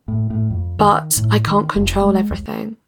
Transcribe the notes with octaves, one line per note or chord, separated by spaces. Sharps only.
A2
A2
F2
D#3
A2
D#3
F1
G#3
D#2